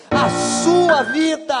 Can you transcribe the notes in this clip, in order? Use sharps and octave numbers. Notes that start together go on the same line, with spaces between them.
A#1
G6